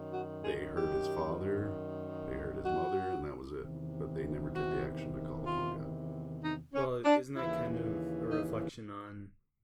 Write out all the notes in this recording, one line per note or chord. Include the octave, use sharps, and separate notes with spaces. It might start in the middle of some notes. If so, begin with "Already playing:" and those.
Already playing: F#2 D#3
F#4
G#4
G4
F#4
E2 C3 D#3
F#4
F4
D#4
C#4
D4
D#2 C#3 E3 E4
D#4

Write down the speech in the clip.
They heard his father, they heard his mother, and that was it. But they never took the action to call upon God. Well, isn't that kind of a reflection on